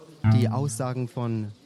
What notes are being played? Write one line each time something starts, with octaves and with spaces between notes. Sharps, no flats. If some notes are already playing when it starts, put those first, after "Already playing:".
A2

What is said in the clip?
die Aussagen von